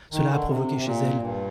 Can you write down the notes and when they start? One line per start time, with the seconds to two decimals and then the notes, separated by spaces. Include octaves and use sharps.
0.12 D#3
0.31 D3
0.48 C3
0.78 C3
0.85 A#2
1.22 G2